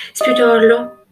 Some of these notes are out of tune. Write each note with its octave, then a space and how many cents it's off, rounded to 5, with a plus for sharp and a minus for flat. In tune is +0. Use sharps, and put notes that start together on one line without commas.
G4 -10 D#5 +0 D#6 +0